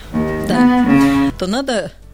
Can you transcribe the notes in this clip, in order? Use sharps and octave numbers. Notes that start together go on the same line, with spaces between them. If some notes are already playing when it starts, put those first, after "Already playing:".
D#2
B3
C#3